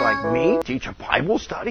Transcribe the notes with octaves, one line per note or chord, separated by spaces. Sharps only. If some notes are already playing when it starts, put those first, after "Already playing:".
Already playing: C#4 C#5
E3